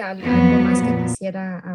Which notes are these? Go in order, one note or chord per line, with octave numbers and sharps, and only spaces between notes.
F2 F3 F#3 B3
A#2